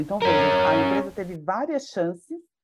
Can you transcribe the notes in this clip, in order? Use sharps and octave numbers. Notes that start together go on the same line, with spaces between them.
C#4 A#4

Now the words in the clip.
Então, veja, a empresa teve várias chances